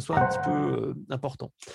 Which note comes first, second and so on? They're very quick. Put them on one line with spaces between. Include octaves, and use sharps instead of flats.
A#5 F#5 C5